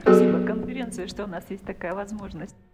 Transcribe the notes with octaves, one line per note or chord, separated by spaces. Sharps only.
F#3 B3 F#4 G#4 A4